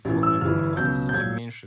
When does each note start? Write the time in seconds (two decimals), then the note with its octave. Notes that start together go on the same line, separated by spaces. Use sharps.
0.05 A1 A2 E3
0.23 E6
0.41 G1 G2 E3 F6
0.77 C#2 B2 F#3 G6
1.09 G6
1.14 A#2 F#3 G#6